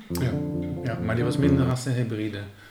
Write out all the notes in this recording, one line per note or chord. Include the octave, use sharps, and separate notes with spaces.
F2
D3
F2
F3
F2
D3
F2